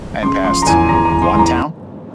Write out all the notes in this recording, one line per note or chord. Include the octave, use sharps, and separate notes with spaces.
C#3 C6
F3 C6
A#5
E2 G#5
E2 A#5
A#5
E2
C6
E2
A#5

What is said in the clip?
and passed one town.